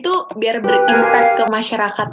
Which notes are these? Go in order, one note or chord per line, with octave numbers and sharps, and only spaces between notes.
G4 B4
A#4 F5 G#5
G4
F5